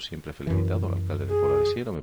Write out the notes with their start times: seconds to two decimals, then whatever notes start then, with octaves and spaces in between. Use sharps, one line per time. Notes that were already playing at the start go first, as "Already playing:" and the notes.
0.47 F#2 E3
1.28 G#4